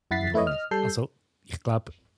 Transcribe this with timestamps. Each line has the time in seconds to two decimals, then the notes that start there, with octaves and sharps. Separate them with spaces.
0.11 F#2 E4 F#5 A6 B6 C7
0.34 A3 E4 B4 C#5 D#5
0.46 D#5 F6
0.71 G3 A4 G6 C7